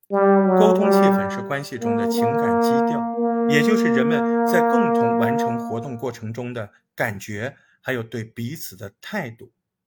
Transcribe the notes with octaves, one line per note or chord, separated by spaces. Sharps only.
G3
F#3
G3
A#3
A#3
A#3